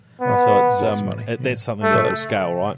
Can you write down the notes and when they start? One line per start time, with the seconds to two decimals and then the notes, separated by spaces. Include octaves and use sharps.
0.21 B3
1.82 A3